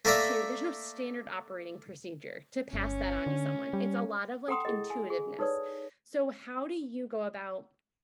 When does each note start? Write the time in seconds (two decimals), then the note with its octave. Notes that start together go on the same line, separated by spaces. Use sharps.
0.05 A3 A#3 A#4 D5 E5
2.73 G1 C#4
3.27 D3
3.73 G3
4.48 A4 F#5 G5 A#5 C6 D#6
4.65 E4 G#4 A4 D#5
4.90 G#5
5.10 G#4
5.39 D#4 A4 B4 C#5 D5 D#6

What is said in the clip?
to, there's no standard operating procedure to pass that on to someone. It's a lot of like intuitiveness. So, how do you go about